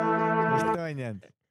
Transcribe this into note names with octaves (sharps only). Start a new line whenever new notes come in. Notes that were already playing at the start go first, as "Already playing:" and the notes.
Already playing: E3 A3